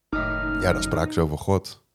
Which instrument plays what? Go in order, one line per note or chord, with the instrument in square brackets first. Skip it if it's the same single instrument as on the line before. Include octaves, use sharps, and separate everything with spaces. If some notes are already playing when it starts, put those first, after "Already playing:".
[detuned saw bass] F#1 [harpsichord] A2 D#3 D6 [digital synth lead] D#4 [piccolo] F6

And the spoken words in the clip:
ja, daar spraken ze over God.